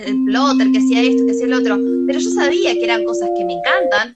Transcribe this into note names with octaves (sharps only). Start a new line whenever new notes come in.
C4
C4
A#4
C4
F4
F4
D5
F5
C5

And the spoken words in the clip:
el plotter, que hacía esto, que hacía lo otro, pero yo sabía que eran cosas que me encantan,